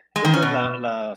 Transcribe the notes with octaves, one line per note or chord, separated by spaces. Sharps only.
G#3
D#3
C#4
B2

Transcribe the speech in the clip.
Esta es la, la,